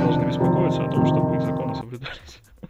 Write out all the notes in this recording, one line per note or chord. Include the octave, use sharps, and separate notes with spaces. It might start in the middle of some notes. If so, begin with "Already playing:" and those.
Already playing: F2 C3 D#3 D4
F2 C3 D#3
F2 C3 D#3